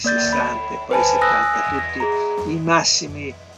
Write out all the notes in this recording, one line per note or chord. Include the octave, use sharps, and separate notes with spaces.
A#3 D5 G6 A6
B5
B4 C5 G#5 A5 B5
G#5 D#6 E6 F#6 A#6
A#6
G#4 A#5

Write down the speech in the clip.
60 e poi 70 tutti i massimi